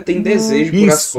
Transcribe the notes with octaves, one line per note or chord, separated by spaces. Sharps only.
D#4
G#3
A3